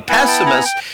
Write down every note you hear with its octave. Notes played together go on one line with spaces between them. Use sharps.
B3 E4 F#5 G#5
G5 A5
G#5 A#5
G5